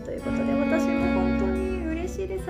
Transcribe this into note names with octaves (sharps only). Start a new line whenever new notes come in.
A#3 C#4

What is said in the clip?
ということで私も本当に嬉しいです。